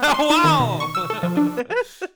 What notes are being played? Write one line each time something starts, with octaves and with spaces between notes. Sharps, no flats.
C6
D#4
D#3
B2
C#6
E6
A4
F3
D4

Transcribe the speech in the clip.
nicht. wow!